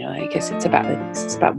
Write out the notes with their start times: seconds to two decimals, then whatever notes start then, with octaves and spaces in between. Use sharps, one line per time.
0.19 D4 D5
0.32 F3 D5
0.41 D#5
0.51 A3 D#5
0.62 F5
0.68 A2
0.83 D4 F5
1.00 F3
1.15 A3 D5
1.31 A2